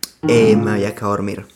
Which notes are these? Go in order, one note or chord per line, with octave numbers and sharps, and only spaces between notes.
D#3
B2
G#3
C#3
A#2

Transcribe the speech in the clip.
eh, me había quedado a dormir.